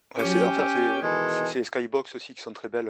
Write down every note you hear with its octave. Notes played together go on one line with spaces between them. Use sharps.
C#4 G4
B2 D#3 E3 G#3 A4 C6